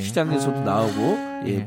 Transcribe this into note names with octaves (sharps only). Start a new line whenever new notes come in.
C#3
C#4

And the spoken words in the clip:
시장에서도 나오고 예, 예.